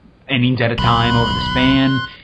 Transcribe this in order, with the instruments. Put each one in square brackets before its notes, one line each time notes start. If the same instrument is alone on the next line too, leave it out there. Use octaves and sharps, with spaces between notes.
[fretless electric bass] D1 B1 [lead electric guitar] B5 [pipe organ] C6 F#6